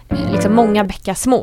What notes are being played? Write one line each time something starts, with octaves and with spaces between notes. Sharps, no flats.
G#2 F3 A3 C#4 D4 F4
B4 D5
G#4 B4